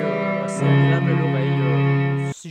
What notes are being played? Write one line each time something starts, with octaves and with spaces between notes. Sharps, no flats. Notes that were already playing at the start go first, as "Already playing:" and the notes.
Already playing: E3 G3
C#3 F3
C#3 F3